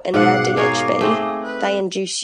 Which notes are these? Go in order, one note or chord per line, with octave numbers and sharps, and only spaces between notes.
G#2 B2 F5 F#5 D6
G#4 A#4 C#5
A3 C4 G#4 D#5
B4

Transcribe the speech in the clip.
in our DHB, they induce